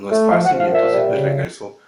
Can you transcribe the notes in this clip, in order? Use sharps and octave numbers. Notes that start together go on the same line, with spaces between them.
A3
F3 F5
F#5
F3
F5
A#2 E5
G3
C#3